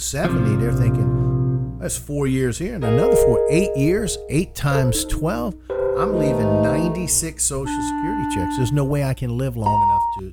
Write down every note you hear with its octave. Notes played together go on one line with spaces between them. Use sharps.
A#1 C3 F3
G#4 A#4 D#5 F5 F#5 G#5
A4 C5
D#4
G4 B4 C5
D#3 A3 D#4
D4
A#5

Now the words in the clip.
70, they're thinking, that's four years here and another four, eight years, eight times 12. I'm leaving 96 Social Security checks. There's no way I can live long enough to,